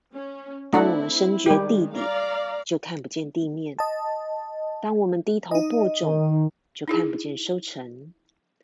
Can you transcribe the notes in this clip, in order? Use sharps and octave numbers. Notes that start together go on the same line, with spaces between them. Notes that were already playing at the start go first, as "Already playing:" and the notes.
C#4
A3 C4 D4 E4 F#5
D#3 G3 G#3 G4
D5 F5 A#5
D#5 A5
D#4 D#5
D#3
D#4 E4 G#4